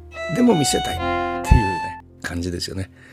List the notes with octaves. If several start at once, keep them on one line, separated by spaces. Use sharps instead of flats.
E5
F#5
C4 F4
A5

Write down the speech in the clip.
でも見せたいっていうね感じですよね。